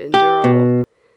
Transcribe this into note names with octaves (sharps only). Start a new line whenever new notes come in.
G4
B2